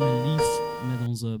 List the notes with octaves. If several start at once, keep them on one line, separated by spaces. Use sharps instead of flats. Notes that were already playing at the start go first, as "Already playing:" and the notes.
Already playing: D#3 A#3 A#4 D5
A#4